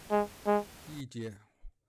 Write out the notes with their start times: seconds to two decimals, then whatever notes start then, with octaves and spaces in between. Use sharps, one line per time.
0.11 G#3
0.47 G#3